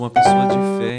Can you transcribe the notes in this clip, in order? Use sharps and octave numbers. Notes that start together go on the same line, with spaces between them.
F#5
G3 G5
G3